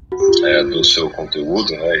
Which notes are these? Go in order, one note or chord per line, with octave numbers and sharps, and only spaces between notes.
F#4
G4
F4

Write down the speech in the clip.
é, do seu conteúdo, né?